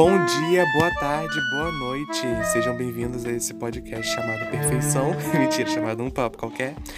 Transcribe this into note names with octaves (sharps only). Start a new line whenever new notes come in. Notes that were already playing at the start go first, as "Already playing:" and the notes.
F4
B5
A5
D5
F#6
C#6
E4
D#5
E5
D3
D#4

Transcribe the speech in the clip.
Bom dia, boa tarde, boa noite. Sejam bem-vindos a esse podcast chamado Perfeição. Mentira, chamado Um Papo Qualquer.